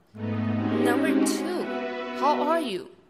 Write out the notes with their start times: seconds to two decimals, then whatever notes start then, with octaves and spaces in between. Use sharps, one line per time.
0.13 G#2 A3 B3 D#4
0.55 G#3 C4 C#4 D#4 F#4 G4
1.53 B3 F#4 B4 E5